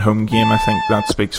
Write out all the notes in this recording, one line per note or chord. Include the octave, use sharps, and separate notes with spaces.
A5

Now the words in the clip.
home game, I think that speaks